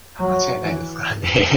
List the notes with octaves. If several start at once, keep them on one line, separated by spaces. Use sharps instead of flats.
F#3
E3